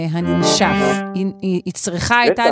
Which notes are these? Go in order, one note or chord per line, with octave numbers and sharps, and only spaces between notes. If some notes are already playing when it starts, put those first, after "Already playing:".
F2 F3
D3 G#3 D4 G4
D#2 G3
D3 G#3 C4 G4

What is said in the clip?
הננשף. היא, היא, היא צריכה הייתה.